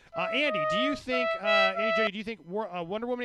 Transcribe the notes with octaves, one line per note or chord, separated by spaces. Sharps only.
E5
D#5
E5
E5
E5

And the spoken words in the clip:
Uh, Andy, do you think, uh, Andy Jody, do you think War, uh, Wonder Woman